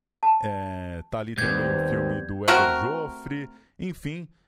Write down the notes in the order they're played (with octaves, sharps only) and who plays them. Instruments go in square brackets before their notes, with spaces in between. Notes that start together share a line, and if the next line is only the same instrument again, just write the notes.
[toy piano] A5
[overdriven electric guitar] D#2 G#2 [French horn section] G3 B3 C4 [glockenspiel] G6 G#6
[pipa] A3 C4 F#4 A#4